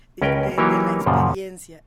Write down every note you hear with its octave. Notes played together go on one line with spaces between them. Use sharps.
C#2 C#4 A#4 B4 G5
E3 F#3 A#3 D#4 G4 C#5
F#2 A#2 C#3 F3